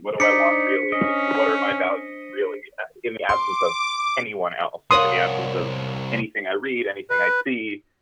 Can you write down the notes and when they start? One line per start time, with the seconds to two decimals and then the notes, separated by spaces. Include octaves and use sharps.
0.20 D4 D#4 C5 D5 B6 C#7
0.92 C#4 D#5
3.29 C6 D6
4.91 C2 A#4 C#5 F5 F#5 C6 D#6
7.10 B4